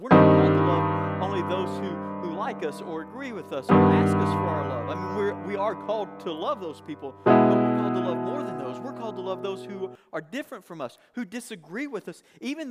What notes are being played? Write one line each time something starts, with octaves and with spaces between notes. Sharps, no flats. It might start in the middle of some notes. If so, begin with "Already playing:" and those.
G2 D#3 G3 C4 D#4
G2 D#3 G3 B3
B2 G#3 B3 E4